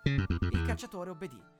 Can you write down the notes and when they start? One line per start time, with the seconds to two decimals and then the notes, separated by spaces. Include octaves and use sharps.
0.06 C#3
0.18 F#2
0.30 E2
0.42 F2
0.54 E2